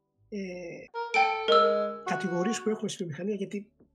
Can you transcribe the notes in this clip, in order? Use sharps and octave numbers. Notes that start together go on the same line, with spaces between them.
A#4
A4 G5 D7
G#3 A#4 E6
F#4